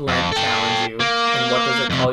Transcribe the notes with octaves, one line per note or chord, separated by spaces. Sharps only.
F2
A4 G5
A#3
F2 C3